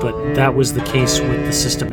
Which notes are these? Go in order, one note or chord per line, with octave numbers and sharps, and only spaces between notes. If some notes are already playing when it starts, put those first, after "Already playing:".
Already playing: A2
D3
D3
G2
A2
B2 D3